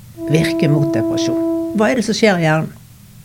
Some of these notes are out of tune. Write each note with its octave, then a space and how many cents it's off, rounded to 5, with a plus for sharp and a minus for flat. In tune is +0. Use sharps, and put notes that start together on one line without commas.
E4 +5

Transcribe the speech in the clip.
virke mot depresjon? Hva er det som skjer i hjernen?